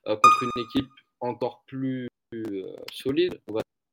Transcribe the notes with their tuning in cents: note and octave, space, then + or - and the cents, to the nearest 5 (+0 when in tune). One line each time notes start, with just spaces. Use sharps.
D#6 -20